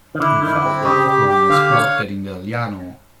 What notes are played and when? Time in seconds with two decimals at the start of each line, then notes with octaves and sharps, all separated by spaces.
0.15 D#3
0.20 D3 E4
0.43 D#3 E4
0.53 D3
0.64 C4
0.85 C#3 G4
1.07 G4
1.29 G4
1.50 D3 F5
1.71 C#5
1.82 D3